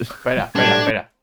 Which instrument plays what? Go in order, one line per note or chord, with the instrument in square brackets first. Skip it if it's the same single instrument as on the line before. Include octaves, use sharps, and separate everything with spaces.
[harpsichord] B1 A2 [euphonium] G3 [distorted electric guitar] D4 [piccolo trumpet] G#6